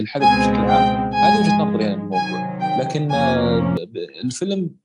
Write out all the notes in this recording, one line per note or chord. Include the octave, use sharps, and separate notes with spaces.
C#2 B2 G#3 C4 G#5
G5
G#2 F3 G#3 G#5
C3 D#3 F#3 G#5
G5
F2 C3 F3 A#3 C#4 G#5